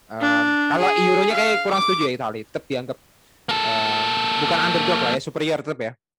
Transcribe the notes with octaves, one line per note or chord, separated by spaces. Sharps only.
D4
G#4
F5
D6
A#3 A4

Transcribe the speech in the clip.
Em, kalau Euronya kayak kurang setuju ya Italia. Tetap dianggap em, bukan underdog lah ya, superior tetap ya.